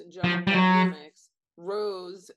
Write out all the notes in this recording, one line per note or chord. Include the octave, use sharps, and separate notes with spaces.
F3
G3
F#3